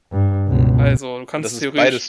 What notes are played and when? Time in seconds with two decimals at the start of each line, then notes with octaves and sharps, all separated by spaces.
0.12 G2
0.48 C#2 B2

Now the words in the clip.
Also, du kannst Das ist theoretisch.